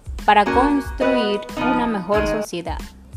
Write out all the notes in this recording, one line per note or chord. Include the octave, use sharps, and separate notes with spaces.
A#3 C#4 F#4 A#4
B3 F#4 B4 D#5
F3 B3 D#4
D#3 G#3 D#4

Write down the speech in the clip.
para construir una mejor sociedad